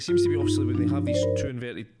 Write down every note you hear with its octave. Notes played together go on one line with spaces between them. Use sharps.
G2 F4
G2
G2 D#4
G2
F3 D4
G2
G2 D5
C5
G2 A#4
C5